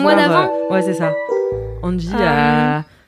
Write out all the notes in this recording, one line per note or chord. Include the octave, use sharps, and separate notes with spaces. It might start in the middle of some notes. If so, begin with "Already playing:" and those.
E4 B4 D5 A5
D5 B5 B6
G4 A#4 B4
A1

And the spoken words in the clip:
moi d'avant ouais, c'est ça. Angie Euh, à